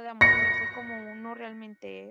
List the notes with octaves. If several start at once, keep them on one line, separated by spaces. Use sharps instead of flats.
A#6 C#7